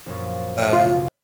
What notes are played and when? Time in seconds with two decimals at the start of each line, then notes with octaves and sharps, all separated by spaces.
0.06 A#1 F#2 A#2
0.73 B1 C#3 F4